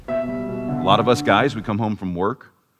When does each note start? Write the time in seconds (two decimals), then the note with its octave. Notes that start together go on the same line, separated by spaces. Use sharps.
0.08 B2 E5
0.28 G3
0.48 B2
0.68 D3
0.89 D3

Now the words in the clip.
A lot of us guys, we come home from work